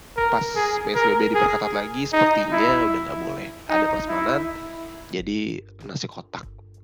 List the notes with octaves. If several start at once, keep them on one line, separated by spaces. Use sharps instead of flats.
A#4
G#4
A#4
G#4
D#4
E4
D#4
E4